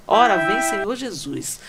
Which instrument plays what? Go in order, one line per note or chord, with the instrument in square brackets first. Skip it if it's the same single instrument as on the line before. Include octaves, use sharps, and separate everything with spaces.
[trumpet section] E4 E5 G5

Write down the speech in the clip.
Ora, vem Senhor Jesus.